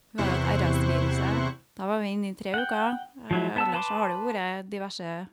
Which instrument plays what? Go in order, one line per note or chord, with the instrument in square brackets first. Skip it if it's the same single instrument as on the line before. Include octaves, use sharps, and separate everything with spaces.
[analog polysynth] E2 C3 E4 C5 C#6 F#6
[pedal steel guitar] F#5 G5
F3 F#3 E4
B3 A5 E6
B4 A5 B5 C6 D6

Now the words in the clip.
Hun har jo hatt RS-viruset. Da var vi inne i tre uker. Eh, ellers så har det jo vært diverse